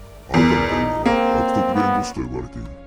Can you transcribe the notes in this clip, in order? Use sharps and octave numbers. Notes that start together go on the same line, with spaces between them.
E2 A#4
D#4
A#3 C4
B3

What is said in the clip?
あんたの旦那は悪徳弁護士と呼ばれている。